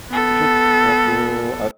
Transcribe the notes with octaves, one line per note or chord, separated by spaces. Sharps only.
B3 A4